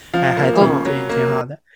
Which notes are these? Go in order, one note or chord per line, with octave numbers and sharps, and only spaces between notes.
F3 F5
A#3
C#3
F#3
A#3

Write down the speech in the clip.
还还挺嗯挺挺好的。